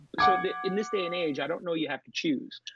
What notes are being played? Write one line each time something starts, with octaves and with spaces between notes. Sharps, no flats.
F#5 D6 G#6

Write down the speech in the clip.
So the, in this day and age, I don't know you have to choose.